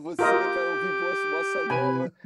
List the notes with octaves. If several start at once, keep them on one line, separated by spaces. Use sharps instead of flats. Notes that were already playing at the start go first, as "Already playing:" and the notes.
F4 G4 A#4 D#5 D6
C3 B4 G#5 B5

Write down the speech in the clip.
você para ouvir bossa nova